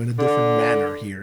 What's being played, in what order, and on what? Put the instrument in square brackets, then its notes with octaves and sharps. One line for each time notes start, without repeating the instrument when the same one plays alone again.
[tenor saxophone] D3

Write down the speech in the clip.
in a different manner here.